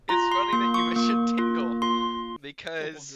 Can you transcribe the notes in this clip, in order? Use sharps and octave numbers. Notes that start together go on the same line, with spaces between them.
F4 A#5
C6
A#3 C6
C#6
A#3
F4
F4 C6